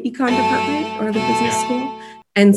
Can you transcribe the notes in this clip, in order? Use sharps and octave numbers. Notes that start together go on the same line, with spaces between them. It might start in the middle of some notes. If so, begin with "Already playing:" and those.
G2 F#3 A3 A4
E2 B2 F#3 A3 A4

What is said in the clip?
econ department or the business yeah. school. And